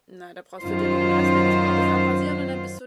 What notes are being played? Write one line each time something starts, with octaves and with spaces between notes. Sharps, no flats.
F#2 D#3 F#3 F4 C5